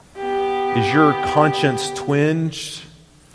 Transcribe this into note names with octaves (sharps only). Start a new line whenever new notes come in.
B3 G4